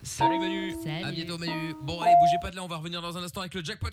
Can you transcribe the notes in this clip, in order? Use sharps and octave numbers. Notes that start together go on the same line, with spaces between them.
E4 A#5
D#4
F5 A5